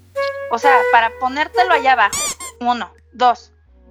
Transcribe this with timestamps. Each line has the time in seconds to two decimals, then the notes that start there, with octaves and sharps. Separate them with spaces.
0.16 C#5
0.63 B4
1.54 A#4
1.59 B4
1.71 A#4